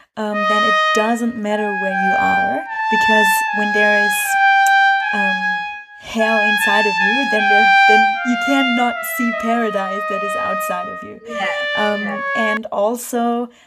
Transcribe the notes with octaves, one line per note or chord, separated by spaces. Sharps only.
D#5
G#5
G5
A5
G#5
G5
G#5
G#5
A5
G#5
G5
F5
E5
D#5
D5
C#5